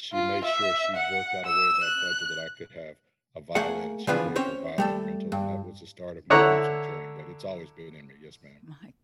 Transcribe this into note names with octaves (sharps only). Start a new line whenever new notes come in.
F4
E5
F#5
E6 E7
F#6
A3 A#3 G#4 F#5
C#3 E3 F3 B3 D4 G#4
C4 C#4 C5 C#5
G3 A3 A4
G2
D3 E4 C#5 F#5 A#5